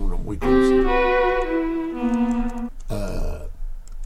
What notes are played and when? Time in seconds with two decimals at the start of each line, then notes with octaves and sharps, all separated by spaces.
0.41 C4 G4
0.85 F#4 B4
1.47 E4
1.95 A#3 B3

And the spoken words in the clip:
uno muy conocido. Eh,